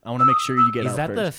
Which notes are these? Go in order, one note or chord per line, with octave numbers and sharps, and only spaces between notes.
E6
D#6
E6